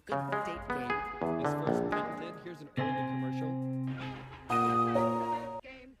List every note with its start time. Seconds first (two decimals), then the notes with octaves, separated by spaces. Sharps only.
0.12 C#3
0.32 G#3
0.70 B3
0.90 G#4
1.22 E2
1.45 D3
1.67 A#1
1.92 G#3
2.77 C3 C4 C5 D#5 G#5
4.50 A#2 F#5 D#6 D#7
4.95 C#5 A#5